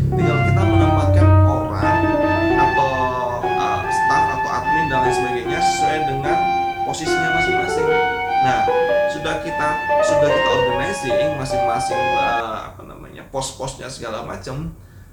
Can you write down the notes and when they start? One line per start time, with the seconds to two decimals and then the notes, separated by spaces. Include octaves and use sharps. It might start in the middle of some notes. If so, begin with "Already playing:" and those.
0.12 F#4
0.21 F4 F5
0.61 E4 G5
0.81 D#4
1.02 D4
1.21 D#4
1.82 D#4 A5
1.92 E4
2.03 D#4
2.13 D4
2.23 D#4 A5
2.36 E4
2.50 F#4
2.63 G4
3.43 F#4 G#5
3.83 G4 A5
4.65 A5
5.05 F#4 G#5
5.45 F4 G5
6.25 F4 G5
7.06 F4 F#5
7.47 F#4
7.57 G4
7.68 A4
7.77 A#4
7.87 A#4 F#5
8.28 G5
8.67 B4 G#5
8.89 D5
9.49 A5
9.89 D5
9.99 D#5
10.09 D5
10.19 D5
10.29 C5 A#5
10.50 B4
10.69 C#5 G#5
11.10 D5
11.50 D5 G5
11.91 C5 G#5
12.11 C#5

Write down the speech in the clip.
tinggal kita menempatkan orang atau uh, staff atau admin dan lain sebagainya sesuai dengan posisinya masing-masing. Nah sudah kita sudah kita organizing masing-masing uh, apa namanya pos-posnya segala macam